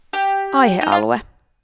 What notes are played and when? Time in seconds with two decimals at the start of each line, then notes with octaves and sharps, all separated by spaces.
0.13 G4
0.81 D#4
0.92 F4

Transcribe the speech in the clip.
aihealue,